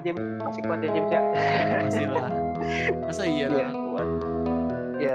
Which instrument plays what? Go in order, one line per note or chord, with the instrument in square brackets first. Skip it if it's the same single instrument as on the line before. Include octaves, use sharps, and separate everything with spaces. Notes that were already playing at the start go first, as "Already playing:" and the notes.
Already playing: [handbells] F5
[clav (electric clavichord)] A2
A3
A2
[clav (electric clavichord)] G#3 [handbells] E5
[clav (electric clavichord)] G#3 [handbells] F5
[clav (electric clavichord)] G#1 [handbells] F5
[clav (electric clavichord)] G#2 [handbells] E5
[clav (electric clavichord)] G#1
G#3
[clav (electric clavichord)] E2 [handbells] F5
[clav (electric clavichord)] E2
B2
[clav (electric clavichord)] E2 [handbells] E5
[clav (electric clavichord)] B3
B3
B3
E2
[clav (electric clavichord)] E2 [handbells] F5
[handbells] E5
[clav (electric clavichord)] B3 [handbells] D5
[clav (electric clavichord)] B2 [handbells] B4
[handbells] C5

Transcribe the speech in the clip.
James? Masih kuat ya James ya? Masih lah masa iya yeah. kuat? Ya